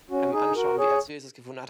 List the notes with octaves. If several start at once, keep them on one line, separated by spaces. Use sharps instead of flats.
C#4 F#4
D#4 G#4
F#4 A#4
G#4 C#5